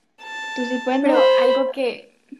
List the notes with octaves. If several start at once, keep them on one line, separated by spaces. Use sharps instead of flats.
A5
C5 B5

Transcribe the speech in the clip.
entonces bueno... Pero algo que,